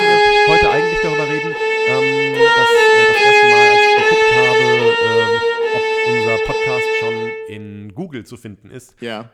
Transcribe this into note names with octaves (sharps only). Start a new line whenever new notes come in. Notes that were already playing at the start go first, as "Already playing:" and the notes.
Already playing: G#4
A4
A4
A#4
A4
G#4
A4
A#4
A4
A4